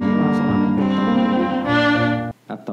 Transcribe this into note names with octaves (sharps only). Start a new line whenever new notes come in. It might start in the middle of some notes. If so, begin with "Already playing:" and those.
Already playing: G2 A#3
D3
G2
G3 C4
A#3
F4
A#2 D4
A#2